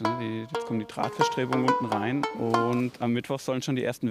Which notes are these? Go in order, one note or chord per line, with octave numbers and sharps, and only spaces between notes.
E4
A#3
G#3
A#4
D3
B4
G3
A4
F4